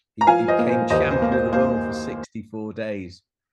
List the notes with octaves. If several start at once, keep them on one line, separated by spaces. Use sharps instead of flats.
A#5
F3 F5 G#5
C5 D#5
A#3
C5
D#2 C5 D#5
C5
A#3
C5
A#3 C5